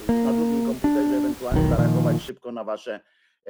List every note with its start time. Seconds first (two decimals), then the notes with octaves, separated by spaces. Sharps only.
0.09 A#3
0.84 D4
1.52 E1 B1 D#3
1.78 A#2 D#3 F3